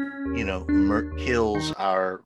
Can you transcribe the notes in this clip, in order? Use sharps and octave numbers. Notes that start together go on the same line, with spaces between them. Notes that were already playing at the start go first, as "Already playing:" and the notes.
Already playing: C#4
D#2
D#2 D4
D#2
D#3 D#4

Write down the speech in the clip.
you know, mur- kills our